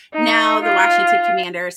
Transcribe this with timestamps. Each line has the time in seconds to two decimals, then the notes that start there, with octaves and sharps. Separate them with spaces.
0.14 D#4
0.64 F4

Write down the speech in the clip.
now the Washington Commanders.